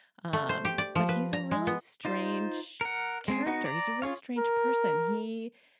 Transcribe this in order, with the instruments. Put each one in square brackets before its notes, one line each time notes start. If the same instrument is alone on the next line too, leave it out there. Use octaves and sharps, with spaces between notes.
[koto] A3
C5
G4
D5
F3
B4
A#5
G#3
B3
[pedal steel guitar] D#4 F4 C5
A#4 F#5
G#3 C4 G#4
B3 D#4 F#4
D5 A#5
F4 G#4 C#5 F5
[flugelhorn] A#4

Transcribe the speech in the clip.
um, but he's a really strange character. He's a really strange person. He